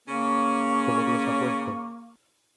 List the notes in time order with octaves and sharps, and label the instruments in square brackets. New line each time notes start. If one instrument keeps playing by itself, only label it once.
[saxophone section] C#3 C#4 [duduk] A#3 [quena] C#6